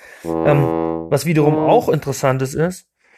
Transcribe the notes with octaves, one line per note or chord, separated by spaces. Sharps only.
E2
D#3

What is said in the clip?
Ähm, was wiederum auch interessant ist, ist,